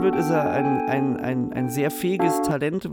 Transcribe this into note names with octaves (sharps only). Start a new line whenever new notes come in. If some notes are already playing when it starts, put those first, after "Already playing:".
Already playing: B3 D4 F#4 A4
G5
G#5
G5
G#5
G5
D4 F#4 A4 F5